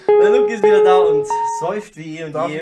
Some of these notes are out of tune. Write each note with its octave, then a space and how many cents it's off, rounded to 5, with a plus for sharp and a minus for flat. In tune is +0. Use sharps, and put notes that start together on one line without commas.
G#4 +5
G#4 +35
A#5 -15